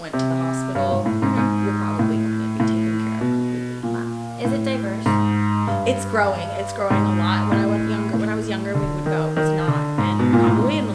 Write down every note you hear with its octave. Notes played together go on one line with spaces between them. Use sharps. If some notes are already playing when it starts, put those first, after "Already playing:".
C3
G2
G#2
A2
G#2
G#2
A2
A2
B2
A#2
A2
G#2
G2
G#2
A2
A2
D3
D#3
D#3
D3
G#2
B2
A#2
A2
G#2